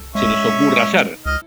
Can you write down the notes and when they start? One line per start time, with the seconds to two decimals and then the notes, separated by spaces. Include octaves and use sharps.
0.15 G#3 C#4 E5 C#6
1.26 C#2 D#5 F6